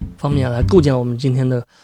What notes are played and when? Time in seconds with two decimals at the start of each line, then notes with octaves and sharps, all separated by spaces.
0.01 F2
0.32 G2
0.62 G2
0.76 F2